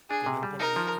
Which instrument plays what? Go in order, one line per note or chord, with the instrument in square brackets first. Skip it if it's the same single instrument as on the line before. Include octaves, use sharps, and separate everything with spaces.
[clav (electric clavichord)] D4 [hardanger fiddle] G#4
[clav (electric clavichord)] C3
G3
[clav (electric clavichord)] D#4 [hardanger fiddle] A#4
[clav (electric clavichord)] F3